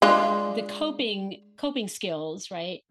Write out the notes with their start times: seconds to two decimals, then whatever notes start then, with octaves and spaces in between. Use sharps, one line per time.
0.02 G#3 D4 F4